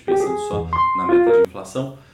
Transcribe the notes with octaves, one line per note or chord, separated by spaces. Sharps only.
G4
G#4
E2
C6
F4
A#4